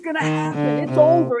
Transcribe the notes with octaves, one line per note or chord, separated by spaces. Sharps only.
D#3
D3
C3